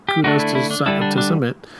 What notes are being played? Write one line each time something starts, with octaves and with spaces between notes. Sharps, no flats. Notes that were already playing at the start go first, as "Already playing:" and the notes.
G4
D3 A3 D4 F#4
E4
E4
D4
D3 G3 D4 E4
D4
D4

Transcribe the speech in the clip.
kudos to to Sumit.